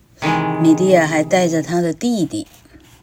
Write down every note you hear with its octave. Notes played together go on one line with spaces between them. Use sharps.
C3 D#3 E3 G#3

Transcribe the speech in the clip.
米蒂亚还带着他的弟弟，